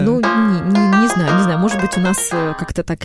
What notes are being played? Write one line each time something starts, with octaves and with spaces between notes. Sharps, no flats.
F3 A#3 C#4
F4
G4
G#4
F3 A#3 D#4 A#4
C#5
C5
C#5
C5
A#4
G3 C4 D#4 G#4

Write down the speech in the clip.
А, ну, не, не, не знаю, не знаю, может быть, у нас э, как-то так...